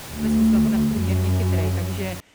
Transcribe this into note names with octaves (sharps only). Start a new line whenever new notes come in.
D2
F#2